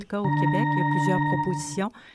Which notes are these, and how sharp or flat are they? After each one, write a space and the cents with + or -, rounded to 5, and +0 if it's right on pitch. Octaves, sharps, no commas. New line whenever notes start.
D3 +0 A#5 +0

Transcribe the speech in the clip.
tout cas au Québec. Il y a plusieurs propositions.